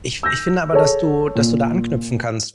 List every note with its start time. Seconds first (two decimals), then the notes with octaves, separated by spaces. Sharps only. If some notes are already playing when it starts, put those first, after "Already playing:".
0.23 E6 G6 A#6
0.73 G#4 A4 C#5 A5
1.36 A#2